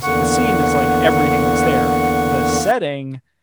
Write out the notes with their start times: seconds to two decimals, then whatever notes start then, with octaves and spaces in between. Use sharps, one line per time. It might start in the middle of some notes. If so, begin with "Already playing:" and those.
0.03 E2 D3 A#3 F#5 C#6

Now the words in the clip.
So the scene is like everything that's there. The setting